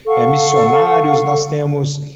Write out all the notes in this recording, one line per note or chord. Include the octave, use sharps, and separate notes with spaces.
A4 F5 F#5 C#6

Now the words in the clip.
é, missionários, nós temos